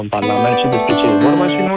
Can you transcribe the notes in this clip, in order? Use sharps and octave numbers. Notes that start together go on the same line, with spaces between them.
B3
G4
D5
A3
D4
C5
D3
D4
F#5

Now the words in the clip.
în Parlament și despre ce e vorba și nu